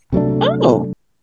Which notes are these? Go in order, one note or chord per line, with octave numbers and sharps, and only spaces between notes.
C3 F#3 A3 D4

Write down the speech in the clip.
Oh.